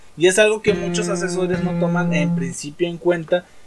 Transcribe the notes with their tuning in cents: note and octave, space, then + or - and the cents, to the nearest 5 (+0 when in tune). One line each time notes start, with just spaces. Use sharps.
F3 -5
F3 -30